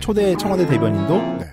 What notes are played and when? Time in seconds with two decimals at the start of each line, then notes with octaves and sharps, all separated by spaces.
0.18 D#2 F#3
0.34 G#3
0.54 F2
0.69 F#2 D3 E3 E4
0.96 C#4
1.11 A#2 C#3 F3 C4